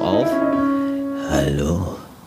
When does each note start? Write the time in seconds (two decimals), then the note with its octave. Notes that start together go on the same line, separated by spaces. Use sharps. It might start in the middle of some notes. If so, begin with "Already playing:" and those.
Already playing: E4
0.12 D#4
0.22 E4
0.32 C#4
0.42 D#4
0.53 C#4
1.33 D#4